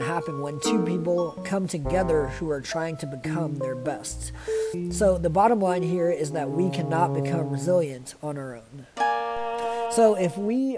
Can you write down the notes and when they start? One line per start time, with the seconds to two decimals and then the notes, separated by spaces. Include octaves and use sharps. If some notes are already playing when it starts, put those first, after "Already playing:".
0.01 A#4 C#6
0.64 A3 B3 D#4 A4 A#4
1.18 C#6
1.37 F#3
1.85 G1 C3
2.71 E5
3.25 D#3
3.61 C5
3.85 D#4
4.11 A#1
4.48 A4
4.74 F3
4.90 C#2
5.66 F#4
6.28 C#3
8.97 A#3 D5 G#5